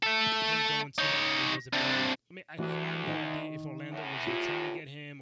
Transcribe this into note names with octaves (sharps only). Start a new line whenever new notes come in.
A3 A4
D#4 C#5
C3 D4
D2 E3 F#4 G4
D#3 D#4
E2 A2
F4 G4